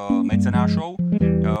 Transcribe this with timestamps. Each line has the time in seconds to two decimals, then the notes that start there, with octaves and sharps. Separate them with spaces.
0.10 A#3 C#4
0.32 G2 G3 A#3
0.54 F3 G#3
0.99 F3
1.12 G#3
1.20 E2 E3 G3